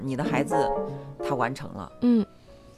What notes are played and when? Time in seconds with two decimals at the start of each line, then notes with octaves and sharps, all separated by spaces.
0.24 D#3 E3 A3 A#3 C#4 D4
0.51 G#4 C5 C#5 F5 G#5 A#5
0.76 G3 A4 D5
0.88 C#3
1.20 F4 G#4 D5